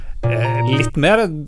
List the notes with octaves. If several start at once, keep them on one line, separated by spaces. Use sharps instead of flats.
A#2
A#5
D#4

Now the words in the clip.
eh, litt mer.